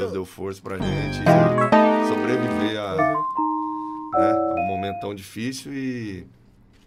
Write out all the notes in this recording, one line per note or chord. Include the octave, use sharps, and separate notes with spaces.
G1 G5 G#6
B2 E3 G#3 D#4 F4 G4
C#5 E5
A3 B3 D#4 G4 D#5 A5
D#4 E5 F5 D6 A6 C#7
C6
D#4 A#5 C6
E4 C#5 D5 F#5 E6
F5 D#7